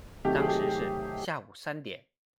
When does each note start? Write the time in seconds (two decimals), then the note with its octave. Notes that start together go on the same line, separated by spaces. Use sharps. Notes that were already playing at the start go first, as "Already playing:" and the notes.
0.25 C3 D#3 F#3 A3 G4
0.37 G#4
0.48 G4